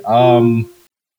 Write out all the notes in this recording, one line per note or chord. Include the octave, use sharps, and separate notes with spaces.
F4